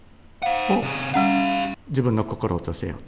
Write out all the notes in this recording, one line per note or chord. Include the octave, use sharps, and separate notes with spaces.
C5 F5 F#5
C3 G#4
G3 C#4 G4 F5 F#5